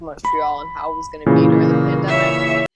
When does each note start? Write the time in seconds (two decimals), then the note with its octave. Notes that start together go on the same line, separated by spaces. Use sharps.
0.25 B5
1.26 A#2 C#3 E3
1.60 A#3
2.08 C#5 E5